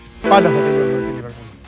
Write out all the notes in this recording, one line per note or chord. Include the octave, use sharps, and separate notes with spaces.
A3 E4 G4 B4